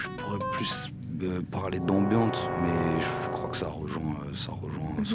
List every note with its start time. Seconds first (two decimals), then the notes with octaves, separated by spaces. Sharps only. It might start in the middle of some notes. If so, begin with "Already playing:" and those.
0.04 F#4
0.18 B4
0.40 C5
0.58 F4
0.71 B3
1.71 A#1 F2 F#4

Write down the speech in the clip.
pourrais plus euh, parler d'ambiance, mais je crois que ça rejoint, euh, ça rejoint ce